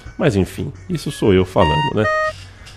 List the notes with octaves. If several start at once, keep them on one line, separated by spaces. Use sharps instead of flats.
A#5
D#5